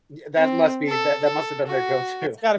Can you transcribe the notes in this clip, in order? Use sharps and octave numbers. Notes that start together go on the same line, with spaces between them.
C4
A4
A4
F#4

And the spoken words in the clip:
Yeah, that must be that that must have been their go to It's got to